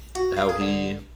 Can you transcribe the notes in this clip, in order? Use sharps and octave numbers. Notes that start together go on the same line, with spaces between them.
F#4
F5
G#4
D3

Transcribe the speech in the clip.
how he,